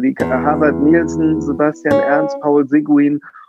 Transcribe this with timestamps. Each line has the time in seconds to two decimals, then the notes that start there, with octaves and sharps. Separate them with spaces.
0.20 E2
1.91 C#4